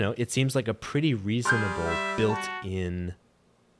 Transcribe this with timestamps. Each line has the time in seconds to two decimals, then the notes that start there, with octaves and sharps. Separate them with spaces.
1.45 G3 G#4 C6 F6 G6
1.85 E5
2.29 F#4 A5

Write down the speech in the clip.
know, it seems like a pretty reasonable built-in